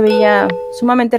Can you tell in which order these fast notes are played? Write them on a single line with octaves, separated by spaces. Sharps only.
B4 A5 G#4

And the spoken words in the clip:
veía sumamente